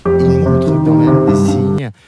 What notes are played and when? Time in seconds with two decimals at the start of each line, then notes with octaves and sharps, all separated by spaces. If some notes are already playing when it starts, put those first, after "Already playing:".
0.05 F2 G4
0.26 F2
0.46 C3
0.67 D#3
0.86 D#3
1.07 C3
1.27 G2
1.48 G2